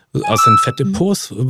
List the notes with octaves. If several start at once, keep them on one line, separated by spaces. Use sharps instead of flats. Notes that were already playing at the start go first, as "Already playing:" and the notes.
G#5
D6
E6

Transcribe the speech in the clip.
aus den Fettdepots, mhm.